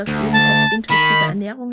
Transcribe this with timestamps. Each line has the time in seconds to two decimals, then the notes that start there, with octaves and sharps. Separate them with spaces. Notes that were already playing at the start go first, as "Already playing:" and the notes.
0.07 D2
0.32 A5
0.90 D#3 B5